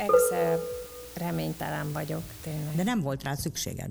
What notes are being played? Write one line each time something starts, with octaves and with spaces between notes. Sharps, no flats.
A4 B4